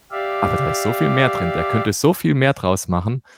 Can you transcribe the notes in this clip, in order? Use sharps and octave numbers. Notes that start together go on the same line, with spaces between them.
G4 D5 E5 F5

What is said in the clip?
Aber da ist so viel mehr drin. Der könnte so viel mehr draus machen,